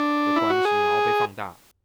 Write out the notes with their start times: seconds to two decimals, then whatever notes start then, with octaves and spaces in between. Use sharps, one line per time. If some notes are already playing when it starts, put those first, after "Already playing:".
Already playing: D4
0.36 E4
0.50 F#4
0.65 G#4